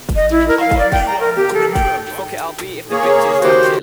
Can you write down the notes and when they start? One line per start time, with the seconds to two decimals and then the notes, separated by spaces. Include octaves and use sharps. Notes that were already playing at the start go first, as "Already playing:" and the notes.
0.16 D#5
0.31 E4
0.48 A#4
0.60 F5
0.79 D5
0.92 G5
1.06 A#5
1.20 A#4
1.36 G4
1.54 A4
1.73 G5
2.91 A#3 G#4 C#5
3.41 D#3 F#4 G4 C5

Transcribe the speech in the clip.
I bought a new one, could be new M. Fuck it, I'll beat if the bitch is ratchet.